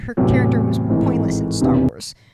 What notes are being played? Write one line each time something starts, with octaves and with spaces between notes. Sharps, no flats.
E2 A2 C3 F#3
G#1 G#2 E3
E1 E2 C3 D#3